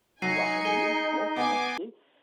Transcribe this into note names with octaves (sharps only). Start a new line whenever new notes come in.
F#3 D#4 G#5 A#6 C7 C#7 D#7
G#4 D#7 G7
B3 G#5 D6